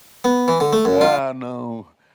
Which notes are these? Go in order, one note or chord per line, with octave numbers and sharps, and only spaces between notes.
B3
E3
D3
A3
F#2
F4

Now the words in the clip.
Ah, não.